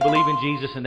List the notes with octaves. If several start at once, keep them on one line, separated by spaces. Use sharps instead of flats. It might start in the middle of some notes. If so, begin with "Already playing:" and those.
F5
B5
C6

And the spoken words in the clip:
believe in Jesus and